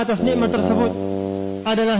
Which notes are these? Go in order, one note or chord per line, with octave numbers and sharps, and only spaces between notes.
F2
F#2
G2